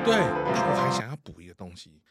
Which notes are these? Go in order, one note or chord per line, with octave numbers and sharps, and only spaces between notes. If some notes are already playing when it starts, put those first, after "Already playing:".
Already playing: D2 D3 F3 C4
A4
A4
B4
C2 C3 F3 B4
C5
D5
C6